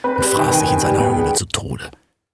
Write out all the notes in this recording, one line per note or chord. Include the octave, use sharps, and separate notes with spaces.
C4 B4
B4
G3
D#3 G5
D#3 G#5
C4
G3
B3 G5
G#3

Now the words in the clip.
und fraß sich in seiner Höhle zu Tode.